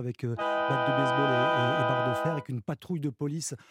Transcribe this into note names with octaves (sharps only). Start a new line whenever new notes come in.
G#3 E4 B4 D#5 G5